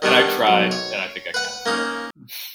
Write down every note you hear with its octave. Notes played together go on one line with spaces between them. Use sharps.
D#3 G3 B3 D4
B1
C#5
B4 F#5
A#3 C#4 D#4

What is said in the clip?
And I tried, and I think I kind of failed.